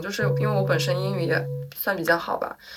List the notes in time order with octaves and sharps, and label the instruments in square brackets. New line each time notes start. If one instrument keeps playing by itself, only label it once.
[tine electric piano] C#3 B4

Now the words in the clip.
就是因为我本身英语也算比较好吧，